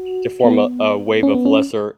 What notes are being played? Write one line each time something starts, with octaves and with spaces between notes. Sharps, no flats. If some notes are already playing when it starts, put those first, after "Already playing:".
Already playing: F#4
B3
C#4
B3
C#4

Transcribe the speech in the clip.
to form a, a wave of lesser